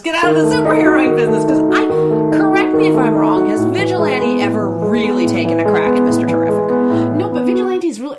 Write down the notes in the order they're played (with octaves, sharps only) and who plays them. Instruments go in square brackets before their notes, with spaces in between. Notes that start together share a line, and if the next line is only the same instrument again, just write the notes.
[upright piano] D#3
A3
D#4
F#4
D#3
A3
D#4
F#4
D#3
A3
D#4
F#4
D#3
A3
D#4
F#4
A2
E3
G#3
B3
A2
E3
G#3
B3
A2
E3
G#3
B3
A2
E3
G#3
B3
A2
E3
B3
F#4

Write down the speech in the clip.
Get out of the superheroing business. Because I, correct me if I'm wrong, has vigilante ever really taken a crack at Mr. Terrific? No, but Vigilante's really.